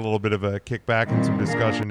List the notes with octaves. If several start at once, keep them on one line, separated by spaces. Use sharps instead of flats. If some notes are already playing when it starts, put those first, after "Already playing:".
A#2 D#3 E3 G3 C4
A#2 D4 G#4 A#4 F5